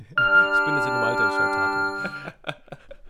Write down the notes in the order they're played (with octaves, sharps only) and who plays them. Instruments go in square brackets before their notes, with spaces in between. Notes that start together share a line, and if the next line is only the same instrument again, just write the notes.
[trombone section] G3 D4 [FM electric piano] F6